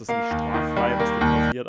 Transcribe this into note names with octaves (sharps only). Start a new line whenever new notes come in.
A#3 F5
D#2
D#3
G3
A#3
D#2